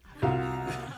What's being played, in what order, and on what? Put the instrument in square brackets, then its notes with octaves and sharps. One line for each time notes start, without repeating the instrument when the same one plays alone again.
[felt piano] C2 F4 F#4